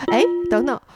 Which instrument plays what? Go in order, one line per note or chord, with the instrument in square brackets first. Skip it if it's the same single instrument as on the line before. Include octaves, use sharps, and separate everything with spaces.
[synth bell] F4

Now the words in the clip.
哎，等等，